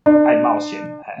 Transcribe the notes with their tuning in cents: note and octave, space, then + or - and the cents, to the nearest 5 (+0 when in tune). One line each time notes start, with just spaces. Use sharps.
D4 +35